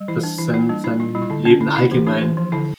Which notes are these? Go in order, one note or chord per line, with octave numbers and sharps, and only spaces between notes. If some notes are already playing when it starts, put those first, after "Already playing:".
Already playing: G3
E3 E4
D4
E3 E4
A#3 E4
G3 D4
D4 E4
G3 F4
G3 E4
F4
D3 E4
C#4 D4
D3 E4
A#3 E4
E3 G4
D4 E4
E3 F4
F3
D3 E4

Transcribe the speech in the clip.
das sein, sein Leben allgemein